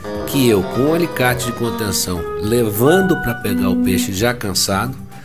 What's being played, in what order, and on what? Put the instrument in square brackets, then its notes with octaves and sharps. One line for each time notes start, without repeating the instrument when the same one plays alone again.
[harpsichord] G#2
C2
F#3
F5
C3
D#5
G#2
B4
F#2
D#5
A#3
[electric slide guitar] G#4
F#5
B3